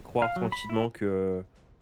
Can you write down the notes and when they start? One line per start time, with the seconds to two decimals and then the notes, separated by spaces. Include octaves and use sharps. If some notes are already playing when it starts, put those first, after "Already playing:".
0.22 F5
0.36 F#3
0.52 B5
0.70 E4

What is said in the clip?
croire tranquillement que